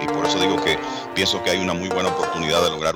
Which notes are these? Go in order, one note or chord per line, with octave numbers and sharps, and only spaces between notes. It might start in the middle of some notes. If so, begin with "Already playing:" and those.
Already playing: D3
A#3
D4
A#3
C3 D4
A#2
G2 A#3
C4
G2 F4
A#3